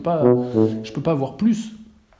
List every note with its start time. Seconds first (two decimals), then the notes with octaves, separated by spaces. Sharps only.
0.22 B2
0.55 A2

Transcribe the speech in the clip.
pas je peux pas voir plus.